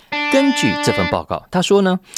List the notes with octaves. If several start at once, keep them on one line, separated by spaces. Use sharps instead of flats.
D4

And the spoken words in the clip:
根据这份报告，他说呢，